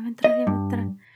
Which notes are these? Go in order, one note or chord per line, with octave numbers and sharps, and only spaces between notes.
D#5
G2